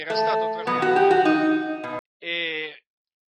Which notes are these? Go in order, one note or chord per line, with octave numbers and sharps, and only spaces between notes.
A3
B2 F#3 B3
F#4
G4
F#4
D#4
B2